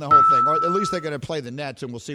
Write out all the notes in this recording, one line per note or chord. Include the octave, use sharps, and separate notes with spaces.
E6